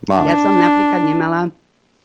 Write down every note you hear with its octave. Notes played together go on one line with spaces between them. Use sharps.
D4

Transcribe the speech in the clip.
Máme ja čas. som napríklad nemala